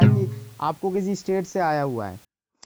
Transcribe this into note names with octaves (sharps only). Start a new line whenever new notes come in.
A2 C3 G#3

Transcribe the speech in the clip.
है कि आपको किसी स्टेट से आया हुआ है